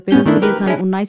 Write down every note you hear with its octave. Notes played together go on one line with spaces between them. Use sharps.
A2 B3 C#4 G6
D#3 A3 D4 E4
G4 A#4 B4
G#3 C#4 D4 E4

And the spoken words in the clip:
पेलोसीले सन् उन्नाइस